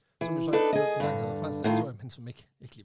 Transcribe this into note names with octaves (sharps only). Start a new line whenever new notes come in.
E3
D4 D#4 A4 B4 D5
G#4 D#5
G2 D3
A2 D#3 F4